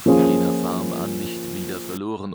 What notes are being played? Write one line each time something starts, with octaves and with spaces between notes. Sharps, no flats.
F3 A#3 C#4 F4 G#4